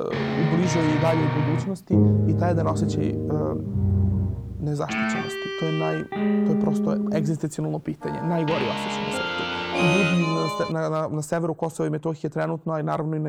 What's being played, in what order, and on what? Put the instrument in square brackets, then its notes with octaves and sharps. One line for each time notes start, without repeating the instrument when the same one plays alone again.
[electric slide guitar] C#3 A3 G#4
B2 D#3 D#4
[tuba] D#2 [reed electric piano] G#2 [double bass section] D3 G#3
[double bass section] C2 F#2 A#2 [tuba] G3
[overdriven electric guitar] A2
G4
[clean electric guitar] G#3 G4
[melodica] A#3 D4
[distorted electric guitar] C#3 G#3
[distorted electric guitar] F2 F5 [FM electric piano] C4
[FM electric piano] C#4 F4 [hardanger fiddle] D#5 D#6
[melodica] G#3 [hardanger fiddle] D5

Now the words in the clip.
u bližoj i daljoj budućnosti. I taj jedan osjećaj uh, nezaštićenosti. To je naj to je prosto egzistencijalno pitanje, najgori osjećaj na svetu. I ljudi na, na, na severu Kosova i Metohije trenutno, a i naravno i na